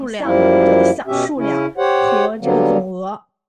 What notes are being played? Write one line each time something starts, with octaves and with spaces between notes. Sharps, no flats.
F#2 F3 G3 A#3 E4
B2 C#4 G4 E5
C#3 C#4 E4
G4 C5 C#5 F#5
D3 F#3 G3 A#3 B3